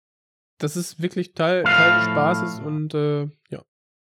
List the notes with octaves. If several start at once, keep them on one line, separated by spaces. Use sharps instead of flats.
A2 F3 F5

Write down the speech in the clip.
das ist wirklich Teil, Teil des Spaßes und äh, ja,